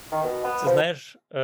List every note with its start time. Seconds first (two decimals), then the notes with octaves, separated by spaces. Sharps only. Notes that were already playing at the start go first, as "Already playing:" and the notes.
0.12 D#3
0.24 B2
0.44 B3
0.67 F3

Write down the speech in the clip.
Це знаєш,